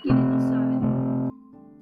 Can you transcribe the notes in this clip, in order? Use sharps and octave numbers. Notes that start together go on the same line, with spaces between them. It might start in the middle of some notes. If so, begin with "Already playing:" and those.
C3 A3 C4
C3 A3 C4